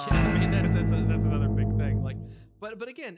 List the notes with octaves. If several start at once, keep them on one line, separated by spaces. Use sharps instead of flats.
G#1 A2 E3